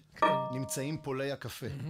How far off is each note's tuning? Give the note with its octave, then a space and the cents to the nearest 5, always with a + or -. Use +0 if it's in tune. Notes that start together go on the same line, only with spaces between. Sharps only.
D#5 +0 A#5 +0 D6 +0